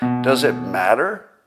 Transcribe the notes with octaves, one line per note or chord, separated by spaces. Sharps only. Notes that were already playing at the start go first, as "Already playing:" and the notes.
B2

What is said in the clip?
Does it matter